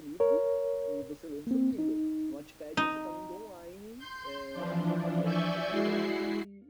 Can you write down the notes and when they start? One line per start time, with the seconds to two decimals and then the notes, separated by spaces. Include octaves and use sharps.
0.20 A#4 C#5
1.47 A#3 C4
1.79 D#4
2.77 D#4
3.98 C6 G6
4.53 E3 F3 D4
5.23 D5 E5 G#5 C#6 E6 G6
5.70 G#3 E4 F#4 C7